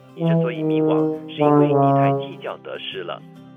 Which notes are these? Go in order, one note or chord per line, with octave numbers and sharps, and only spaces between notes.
E3
D#3
D3
C#3